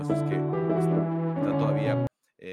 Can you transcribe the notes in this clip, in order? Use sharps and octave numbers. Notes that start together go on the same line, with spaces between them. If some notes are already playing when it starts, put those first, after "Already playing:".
Already playing: D3
E4
F#4
E3 G4
E4
F#4
D4
E4
C#4
D3 D4
C#4
C#4
B2 C#4